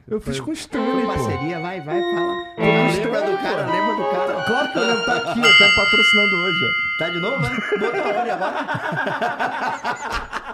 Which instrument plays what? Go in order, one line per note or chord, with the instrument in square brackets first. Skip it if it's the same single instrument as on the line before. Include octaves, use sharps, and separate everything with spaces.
[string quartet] C4 A4
F#5
[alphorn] F4 [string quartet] A#6
[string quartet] E3 G3 [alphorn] A3
[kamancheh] G4
D#4 B5
G#4 C#5
G5 F#6
A#4 F6
[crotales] D#6 F6 C7 F#7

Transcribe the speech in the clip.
Eu fiz com o Stanley, foi pô. parceria, vai, vai, fala. Foi com Ah, o Lembra Stanley, do cara, pô. lembra do cara. Então, claro que eu lembro, tá aqui, ele tá me patrocinando hoje, ó. Tá de novo, né? Botou onde agora?